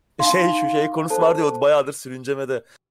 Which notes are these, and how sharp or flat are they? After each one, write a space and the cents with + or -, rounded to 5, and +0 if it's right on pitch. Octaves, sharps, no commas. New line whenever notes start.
D#4 +0 F5 +0 C6 +0
A4 +0 C5 +0 A5 +0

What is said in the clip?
Şey şu şey konusu vardı ya o bayağıdır sürüncemede.